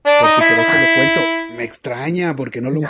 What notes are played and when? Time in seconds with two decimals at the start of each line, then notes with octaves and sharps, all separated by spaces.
0.06 D4
0.23 D#4
0.41 E4
0.58 E4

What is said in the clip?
Por si querés te lo cuento. Me extraña porque no lo Ya.